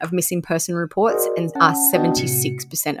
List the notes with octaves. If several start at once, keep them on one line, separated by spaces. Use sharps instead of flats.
F#4 G#4 A#4 C5 D5 D#5
C#4 F#5 A5
B3 D4 F#4 D#5 G5 A5
A2 C3 F#4 C#7